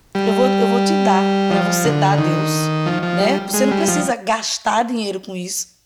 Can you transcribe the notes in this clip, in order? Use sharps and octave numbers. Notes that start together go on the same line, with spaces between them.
G3
F3
D3
D#3
F3
F3
G3
G#3
G3
F3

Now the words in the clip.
Eu vou, eu vou te dar para você dar a Deus. Né? Você não precisa gastar dinheiro com isso.